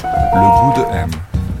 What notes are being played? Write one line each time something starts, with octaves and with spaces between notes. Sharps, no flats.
F#5
F5
G5
A#4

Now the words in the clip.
le goût de M.